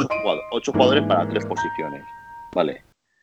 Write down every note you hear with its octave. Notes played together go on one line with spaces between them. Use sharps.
D#5 C6 D7 D#7
G#2 E3 A#3 D4
A#5 G6